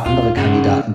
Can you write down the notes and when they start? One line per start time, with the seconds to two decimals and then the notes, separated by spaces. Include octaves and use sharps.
0.06 D2 F4
0.37 G2 C#3 G#4 F#5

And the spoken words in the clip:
andere Kandidaten